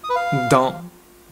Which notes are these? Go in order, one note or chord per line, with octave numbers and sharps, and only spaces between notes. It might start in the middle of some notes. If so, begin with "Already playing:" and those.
D#6
B4
F5